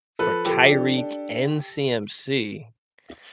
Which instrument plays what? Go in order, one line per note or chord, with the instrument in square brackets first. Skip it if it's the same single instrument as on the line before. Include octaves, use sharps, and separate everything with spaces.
[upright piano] F3 [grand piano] A4 B4
[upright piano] F3 [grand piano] G4 A4
[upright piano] D4
D4